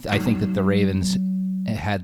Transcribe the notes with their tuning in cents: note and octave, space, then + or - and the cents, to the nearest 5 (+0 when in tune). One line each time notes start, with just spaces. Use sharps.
F#3 +25 D#4 +0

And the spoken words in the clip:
I think that the Ravens had